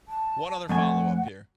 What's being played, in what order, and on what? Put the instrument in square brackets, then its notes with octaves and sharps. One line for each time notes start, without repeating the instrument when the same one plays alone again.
[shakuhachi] A5
[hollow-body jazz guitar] F2 A3 G#5 [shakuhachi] F#5